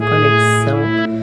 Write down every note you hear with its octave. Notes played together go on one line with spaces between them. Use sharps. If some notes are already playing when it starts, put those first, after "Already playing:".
Already playing: G#4
E4